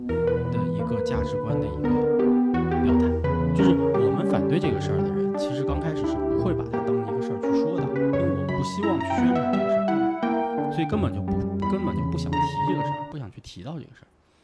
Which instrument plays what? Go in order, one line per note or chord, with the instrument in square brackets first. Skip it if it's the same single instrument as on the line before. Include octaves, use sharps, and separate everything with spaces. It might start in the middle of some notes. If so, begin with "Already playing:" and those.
Already playing: [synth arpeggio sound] B2
E2 A#4
B4
E2
A#3
D2
D3
B3 A#4
B3 G4
E2 F#4
G4
E2 A#4
C#3 B4
C#4 A#4
G3 G4
D3
F#2 G4
G3
D4
D2
E4
A#2
A#3 G4
A#3
C#4 A#4
C#3 G4
B4
F#2 C#5
F#2 B5
E4 A#5
A#5
G5
B3 F#5
E5
G3 E5
E4 F#5
A#3 G5
D3
F#2
G3
E2 B5
C#3
D3 A#5
D4